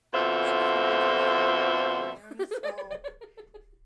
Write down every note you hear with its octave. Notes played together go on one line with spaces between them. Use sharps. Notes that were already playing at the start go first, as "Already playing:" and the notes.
F2 B2 D3 F4 C5 E5